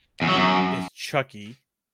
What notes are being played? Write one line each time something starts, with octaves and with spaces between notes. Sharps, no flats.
E2
F#3
F#2